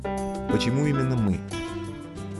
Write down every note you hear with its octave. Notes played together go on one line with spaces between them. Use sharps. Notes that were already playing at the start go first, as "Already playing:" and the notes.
G3
B3
E4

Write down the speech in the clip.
Почему именно мы?